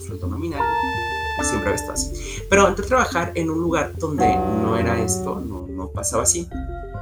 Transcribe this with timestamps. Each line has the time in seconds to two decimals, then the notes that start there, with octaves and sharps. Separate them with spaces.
0.60 A#4 A5
1.39 D4 A4
4.18 G2 F#3 D#4 F#5